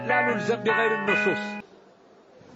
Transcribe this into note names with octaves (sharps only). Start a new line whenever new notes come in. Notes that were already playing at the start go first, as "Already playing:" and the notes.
Already playing: B2 F#3
D4 F#4
G#3
D3 F#4 A4
G#3 G#4 B4